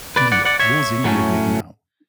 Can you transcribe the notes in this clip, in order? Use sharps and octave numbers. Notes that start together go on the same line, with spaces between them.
B4 D5
D5 F#5
D5 F#5
C#5 E5
A2 F#3 A3 C#4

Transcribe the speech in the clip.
Ilia, wo sind wir hier genau?